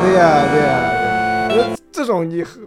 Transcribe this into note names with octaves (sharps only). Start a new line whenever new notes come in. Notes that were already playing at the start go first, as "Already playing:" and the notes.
Already playing: E2 C3 E3 G3 A#3
F#5
A2 F3 A3
E5
F5